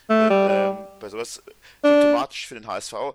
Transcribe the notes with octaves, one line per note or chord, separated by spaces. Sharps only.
A3
G3
G3
D4